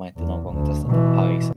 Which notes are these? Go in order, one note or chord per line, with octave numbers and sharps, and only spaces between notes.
E2
D2
B2 E3